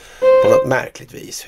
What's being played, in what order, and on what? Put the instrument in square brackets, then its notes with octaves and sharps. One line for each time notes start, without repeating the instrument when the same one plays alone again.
[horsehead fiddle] C5